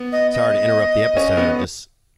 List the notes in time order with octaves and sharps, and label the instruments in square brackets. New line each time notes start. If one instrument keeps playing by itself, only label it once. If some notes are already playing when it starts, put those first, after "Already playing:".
Already playing: [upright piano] B3
[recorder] D#5
D#5
[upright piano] C#4
B3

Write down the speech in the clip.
Sorry to interrupt the episode. I just